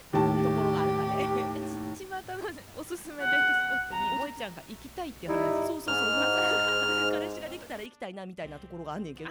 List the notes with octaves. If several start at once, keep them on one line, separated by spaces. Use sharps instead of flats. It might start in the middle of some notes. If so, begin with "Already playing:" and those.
D#2 A2 G4 A5
F#5
A#5
G3 D#4 E4
G#2 F6